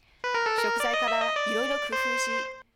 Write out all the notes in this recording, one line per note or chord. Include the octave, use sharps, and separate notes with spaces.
B4
A#4
A4
A#4
D5
D#5
E5
D#5
D5
C5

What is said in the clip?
食材からいろいろ工夫し、